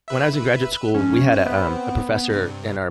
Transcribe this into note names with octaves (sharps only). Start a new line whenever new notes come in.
B4 E5
F2 G#2 C#4
C4
B3
G2 C3